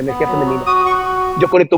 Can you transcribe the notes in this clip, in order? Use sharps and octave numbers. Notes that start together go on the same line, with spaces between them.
B3
F#3
F#4
F#4 D#6
F#4 C#6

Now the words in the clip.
energía femenina. Yo conecto